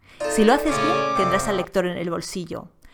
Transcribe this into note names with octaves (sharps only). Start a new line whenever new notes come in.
D#4 F4 A4 D5
A2 C#3 C#4 F4 D6
F2 C3 C4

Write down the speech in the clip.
Si lo haces bien, tendrás al lector en el bolsillo,